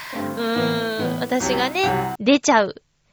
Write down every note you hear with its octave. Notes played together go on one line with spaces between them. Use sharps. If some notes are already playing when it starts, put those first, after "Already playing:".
Already playing: C6
G2 D3 A3 C4
A2 E3 B3 E5
A2 E3 B3
C2 C3 F#3
C2 C3 F#3 F#5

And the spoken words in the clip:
うーん、私がね、出ちゃう、